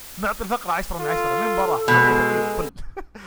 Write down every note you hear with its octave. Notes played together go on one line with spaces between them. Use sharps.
F4 A4
B2 G#3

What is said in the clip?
معطي الفقرة 10 من 10 من مباراه معطيه تقييم full.